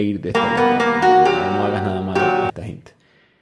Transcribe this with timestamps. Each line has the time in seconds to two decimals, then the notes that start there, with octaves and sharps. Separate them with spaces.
0.34 A#2 G3 A#3
0.57 B3
0.80 A#3
1.02 F#4
1.25 A#2 F#3 G4
2.15 A#2 F#3 G4